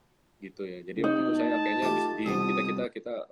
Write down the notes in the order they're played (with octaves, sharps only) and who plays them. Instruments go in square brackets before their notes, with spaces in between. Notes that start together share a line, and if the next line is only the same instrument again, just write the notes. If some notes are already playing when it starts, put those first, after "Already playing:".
[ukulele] D#4
[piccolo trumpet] A5
[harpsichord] A3 F4 G4
[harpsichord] C2 F2 B3 [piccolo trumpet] D#6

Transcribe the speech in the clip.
gitu ya. Jadi waktu itu saya hmm. kayaknya di, di kita kita kita